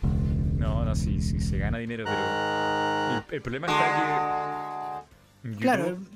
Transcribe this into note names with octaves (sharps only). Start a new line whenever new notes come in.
E1 C#2
G#2 D#3 A#5 F#6
D3 G#3 F#4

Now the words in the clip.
no, no, sí, sí, se gana dinero, pero el, el problema está que YouTube Claro,